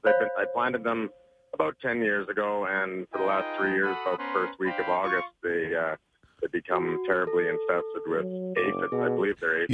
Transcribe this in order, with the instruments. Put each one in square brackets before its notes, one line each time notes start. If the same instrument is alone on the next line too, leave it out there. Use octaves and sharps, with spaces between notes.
[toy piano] C5 C#5 F5 B5
[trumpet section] D#4 F4 G#4 B4 D#5 G5
F#4 A4 F#5 B5 D#6
B3 C#4 B4 C5 A#5 C6
D4 C5 F5 G5 B5
F4 C#6
[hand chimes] F#4
A4
[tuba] F#3
[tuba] F#1 [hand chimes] D6
[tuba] B2 [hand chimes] G#4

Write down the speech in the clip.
They've been I planted them about ten years ago, and for the last three years, about the first week of August, they uh, they become terribly infested with aphids. I believe they're aphids.